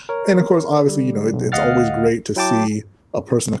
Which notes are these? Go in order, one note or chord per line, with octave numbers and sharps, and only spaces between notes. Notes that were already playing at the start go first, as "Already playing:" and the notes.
A#4 C#5
D3 G3
B1
D2 D#5 F5 F#5 F6 A6
F#3 E4 G5 A5 D6